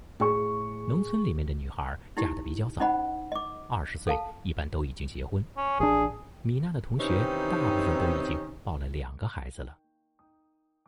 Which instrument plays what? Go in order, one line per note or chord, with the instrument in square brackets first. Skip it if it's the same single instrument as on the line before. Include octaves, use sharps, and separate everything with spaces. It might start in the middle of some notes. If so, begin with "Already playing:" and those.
[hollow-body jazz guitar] A2 [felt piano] G#4 C#6
[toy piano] D#4 E4 G4
C#4 D#4 C5 D#5 F#5 B5
D#5 D6
A4 F5 A5
[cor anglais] C#4
[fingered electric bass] A1 D4 [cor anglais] G#4
[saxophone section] C3 D#3 E3 C4 C#4 D#4